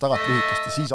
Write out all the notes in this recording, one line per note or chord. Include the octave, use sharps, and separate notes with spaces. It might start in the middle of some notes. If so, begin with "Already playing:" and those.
A3 D#5 E5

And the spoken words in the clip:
tagant lühikest ja siis